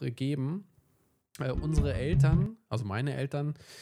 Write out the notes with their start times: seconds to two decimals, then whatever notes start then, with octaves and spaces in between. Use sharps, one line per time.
1.55 C#4 F4
1.78 F#2 G#3
1.95 G2
2.13 C#3
2.32 C#3 E3